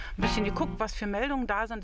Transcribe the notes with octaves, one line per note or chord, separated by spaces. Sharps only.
A#2 F3 G3 G#5 A#5